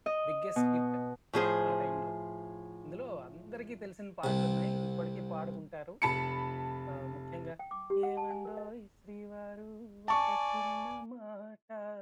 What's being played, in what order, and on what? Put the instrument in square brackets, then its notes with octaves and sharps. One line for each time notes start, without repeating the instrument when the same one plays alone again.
[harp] D#5
B2
[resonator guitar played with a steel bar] A2 F3 G#4 C5
[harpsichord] C2 C3
[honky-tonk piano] F1 A5 B5 C#7
[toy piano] G5
D6
G4
F#5
A5
G#5
A#4
D#5
[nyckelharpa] D5 G#5 [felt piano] A5 C#6